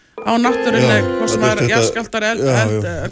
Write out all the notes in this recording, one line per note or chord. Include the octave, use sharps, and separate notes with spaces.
A4
C4 A4 A#4 G#5 A5
F4 B4